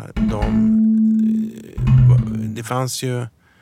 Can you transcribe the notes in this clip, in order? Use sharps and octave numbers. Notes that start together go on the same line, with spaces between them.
A3
B3
A3
B2
C3
B2
A2